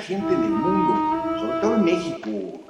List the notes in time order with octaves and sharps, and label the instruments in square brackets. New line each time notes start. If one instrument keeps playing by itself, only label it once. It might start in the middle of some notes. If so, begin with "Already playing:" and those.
[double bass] E4
D#4
E4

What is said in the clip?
gente en el mundo, sobre todo en México,